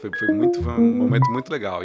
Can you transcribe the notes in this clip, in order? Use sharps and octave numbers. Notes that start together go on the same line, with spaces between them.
G#6
D#4
F4
E2
A#3
B3
C3
B5